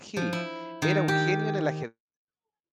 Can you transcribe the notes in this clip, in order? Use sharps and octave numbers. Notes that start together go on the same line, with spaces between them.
F3
E4
D#3
G4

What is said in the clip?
gil, era un genio en el ajedrez